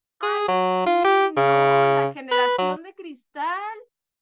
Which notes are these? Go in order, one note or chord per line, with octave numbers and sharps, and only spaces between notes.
G#4
F#3
F4
G4
C#3
B4
F#3